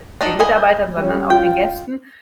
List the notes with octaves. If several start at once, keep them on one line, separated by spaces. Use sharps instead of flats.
D4 D#4 A4 A#6 F#7
B4 D#5 G#5
G6
G3 C#4
F4 G5